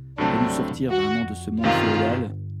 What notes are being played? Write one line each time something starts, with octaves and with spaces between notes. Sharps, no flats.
G2 D3 F#3 A3 C4 D4
F#4
E2 C3 D#3 F4